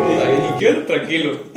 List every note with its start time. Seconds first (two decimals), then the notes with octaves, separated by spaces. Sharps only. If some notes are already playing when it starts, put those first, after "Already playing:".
Already playing: A2 F3 F#4 G#4
0.43 A2